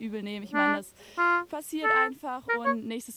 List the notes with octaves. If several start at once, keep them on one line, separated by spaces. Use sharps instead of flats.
D4
F4
A4
A#4
C#5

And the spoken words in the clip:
übel nehmen. Ich meine, das passiert einfach und nächstes